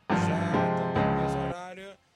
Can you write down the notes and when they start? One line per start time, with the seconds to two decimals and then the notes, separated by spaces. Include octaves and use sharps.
0.10 G#1 G2 F3
0.52 C3 F3 G#3 C4
0.95 C#2 C#3 F3 G#3